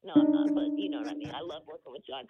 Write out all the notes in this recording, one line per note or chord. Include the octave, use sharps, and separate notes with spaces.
D4 D#4